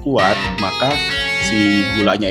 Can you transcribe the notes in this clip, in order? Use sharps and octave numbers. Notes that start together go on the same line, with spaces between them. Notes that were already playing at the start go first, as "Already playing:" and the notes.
G2
G#4
F#4
C#4